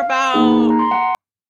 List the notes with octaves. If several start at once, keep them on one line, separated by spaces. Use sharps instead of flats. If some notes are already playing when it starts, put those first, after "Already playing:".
Already playing: F5
A#3 D#4 G#4
A#5
C6
F#5